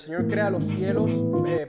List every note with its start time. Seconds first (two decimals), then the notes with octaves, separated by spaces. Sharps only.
0.18 A2 E3 A#3
0.56 G#2 D#3
0.87 A#3
0.95 A2 E3 B3
1.33 D#3 F4